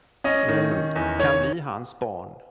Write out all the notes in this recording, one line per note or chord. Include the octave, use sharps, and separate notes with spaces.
C#4 D#5
D#3
D#3
E2
D#3 C#5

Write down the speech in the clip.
eh, kan bli hans barn